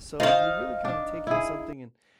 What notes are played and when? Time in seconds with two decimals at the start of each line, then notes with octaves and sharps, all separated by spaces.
0.20 D#4 F4 C5 F5
0.85 D4
1.27 E4 G#4